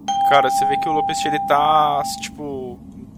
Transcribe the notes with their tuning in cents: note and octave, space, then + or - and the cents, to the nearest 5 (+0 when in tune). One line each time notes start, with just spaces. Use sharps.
G5 +20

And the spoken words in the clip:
Cara, você vê que o Lopes ele tá, tipo,